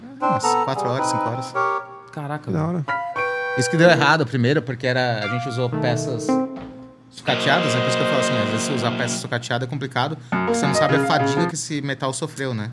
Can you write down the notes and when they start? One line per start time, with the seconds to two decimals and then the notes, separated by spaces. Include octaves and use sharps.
0.21 C4 D4 C5
0.43 B3 A4 A#5
0.76 G3 G#4
0.98 C4 D#4 B4
1.32 C4
1.55 G4 A#4 C#5
2.88 F5 B5 F6 B6
3.16 B4 G5 C#6 D7
3.83 E3 A#3
5.22 F5 D6
5.72 D#3 A3
6.29 C4
7.28 F#3 A#3 C5 D#5
10.32 F#2
10.47 A#3
10.63 F#2
10.75 D#5
10.89 C#3
11.03 F5
11.19 C#3
11.37 F3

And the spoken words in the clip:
ah, umas 4 horas, 5 horas. Caraca, da hora. Isso que deu errado primeiro, porque era, a gente usou peças sucateadas, né? Por isso que eu falo assim, às vezes você usar peça sucateada é complicado, porque você não sabe a fadiga que esse metal sofreu, né?